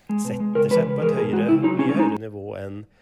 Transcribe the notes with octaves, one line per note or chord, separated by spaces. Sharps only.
G#3
B2
G#3
C#3 A#4
E3 G#3 B4
C#3
E3 G#3 A#4
B2 G#4
G#3 F#4
C#3 E4
F#3 D#4
B2 C#4
C#4
G#3
D#4